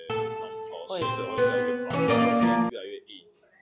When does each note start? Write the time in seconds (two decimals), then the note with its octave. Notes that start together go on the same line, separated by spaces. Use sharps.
0.10 A4
1.02 C4
1.38 B3
1.90 E3 C#4
2.08 A#3 D5 D#5
2.41 F3 A#3